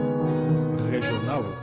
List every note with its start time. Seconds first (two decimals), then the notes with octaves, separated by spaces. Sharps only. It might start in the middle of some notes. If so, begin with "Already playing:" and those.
Already playing: D#3 G#3 B3
0.20 D#3
0.49 D#3